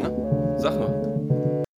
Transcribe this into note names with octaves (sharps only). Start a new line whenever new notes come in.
D2 B2
D2
C#3
D3
D3
D2
G#3
D3
A3
D3
B2 D3
D3